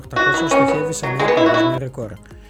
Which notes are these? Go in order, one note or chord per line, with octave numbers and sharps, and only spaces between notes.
F#4
E4
C#4
B3
F#3
G#3
B3
E4
F#4
E4